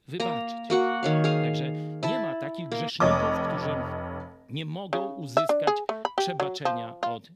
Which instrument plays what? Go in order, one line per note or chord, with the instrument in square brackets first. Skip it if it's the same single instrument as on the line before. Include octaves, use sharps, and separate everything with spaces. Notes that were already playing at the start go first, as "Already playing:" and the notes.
[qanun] A#3 A#5
A#3 F#4 F#5
D#3 C#5 F5
G#4 F5
E4 E5 A5
A#3
[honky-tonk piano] F1 C#5 D#5 D6
[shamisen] C#3
E5
D4
G#4
A3
B5
G4
F#3
F3
F4